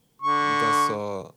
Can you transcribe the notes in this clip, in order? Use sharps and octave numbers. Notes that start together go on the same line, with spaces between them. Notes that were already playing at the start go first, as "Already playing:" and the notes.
D3 C#6